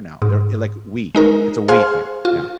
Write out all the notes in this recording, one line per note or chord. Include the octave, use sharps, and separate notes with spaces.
G#2
G#3 D#4 A#4
G#4 C5 F5 G#5 C6 F6
F4